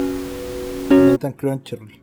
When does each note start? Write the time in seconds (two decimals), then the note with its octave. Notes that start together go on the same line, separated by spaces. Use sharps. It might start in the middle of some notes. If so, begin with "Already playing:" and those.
Already playing: C#4 F#4 B4
0.90 C#4 F#4 C#5